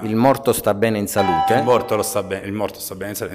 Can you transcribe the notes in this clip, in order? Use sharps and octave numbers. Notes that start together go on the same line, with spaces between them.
C#5 E5 G5 B5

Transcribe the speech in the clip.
Il morto sta bene in salute. Il morto, sta, be- il morto sta bene in salute.